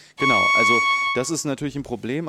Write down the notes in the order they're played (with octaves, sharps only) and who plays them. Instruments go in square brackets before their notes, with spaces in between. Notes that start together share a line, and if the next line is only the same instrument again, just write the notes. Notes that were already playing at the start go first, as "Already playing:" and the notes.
[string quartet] C#6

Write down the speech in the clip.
genau, also das ist natürlich ein Problem.